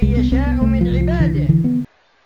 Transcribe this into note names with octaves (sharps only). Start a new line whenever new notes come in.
C2 G#3
B3
C2 C4
B3
C2 A3
F3
C2
F3
D3 E3
D3
D3 E3
B3